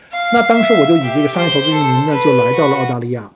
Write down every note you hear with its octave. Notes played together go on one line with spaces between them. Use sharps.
F5
E5
G4
C5
A4
B4
F#4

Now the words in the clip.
那当时我就以这个商业投资移民呢，就来到了澳大利亚。